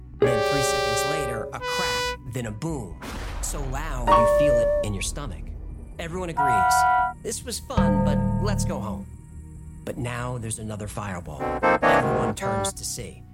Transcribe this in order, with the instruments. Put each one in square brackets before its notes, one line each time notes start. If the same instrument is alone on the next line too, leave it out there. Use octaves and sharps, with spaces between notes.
[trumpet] G4 [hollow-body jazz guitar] G#4 C#5 D5
[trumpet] B4
[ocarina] D5 [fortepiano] A#5 C#6
[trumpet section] F5 F#5 B5
[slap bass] D1 [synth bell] G3
[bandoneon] B2 D3 C4
F3 A#3 C4 D#4 A4 C5
E3 A#3 C4 D4 C#5 D#5
D2 G#2 D#3
G3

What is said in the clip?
Then, three seconds later, a crack, then a boom. So loud you feel it in your stomach. Everyone agrees. This was fun, but let's go home. But now there's another fireball. Everyone turns to see.